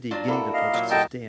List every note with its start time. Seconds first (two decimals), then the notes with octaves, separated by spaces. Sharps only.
0.11 F#3 D4 F4
0.28 A#3 E4 F#4 A4 D5
0.54 D#5 F5
0.73 A#2 F#3
0.91 A2 F#3 F#4 A4 D#5 G5 A5